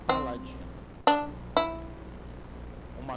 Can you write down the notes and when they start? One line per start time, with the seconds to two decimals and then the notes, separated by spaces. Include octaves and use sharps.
0.09 C4
1.07 D4
1.57 E4